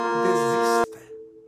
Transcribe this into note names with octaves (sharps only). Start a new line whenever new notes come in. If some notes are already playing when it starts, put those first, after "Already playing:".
Already playing: A#3 F4